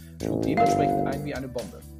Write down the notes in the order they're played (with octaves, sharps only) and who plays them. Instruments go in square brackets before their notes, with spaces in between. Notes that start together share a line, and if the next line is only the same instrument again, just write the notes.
[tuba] A1
[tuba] G1 [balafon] A#4 F5